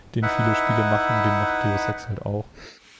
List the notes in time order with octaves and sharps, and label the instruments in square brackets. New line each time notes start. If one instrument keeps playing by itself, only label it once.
[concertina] D#4 E4 B4 E5 F#5